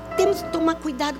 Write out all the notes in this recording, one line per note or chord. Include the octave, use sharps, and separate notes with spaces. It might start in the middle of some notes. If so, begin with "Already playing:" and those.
Already playing: A2 F#3
E5
E1 F5
E5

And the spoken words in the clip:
temos que tomar cuidado